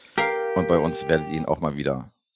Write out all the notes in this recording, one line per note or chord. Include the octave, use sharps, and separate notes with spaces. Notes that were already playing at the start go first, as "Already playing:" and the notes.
G4 A#4 F5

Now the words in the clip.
Und bei uns werdet ihr ihn auch mal wieder